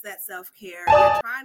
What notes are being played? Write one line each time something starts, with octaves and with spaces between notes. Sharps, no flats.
D5 G#5 A5 D#6